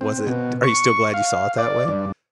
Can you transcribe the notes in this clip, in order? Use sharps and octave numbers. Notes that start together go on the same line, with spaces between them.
C4
B2
C#6
F5
D5
G2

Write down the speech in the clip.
Was it? Are you still glad you saw it that way?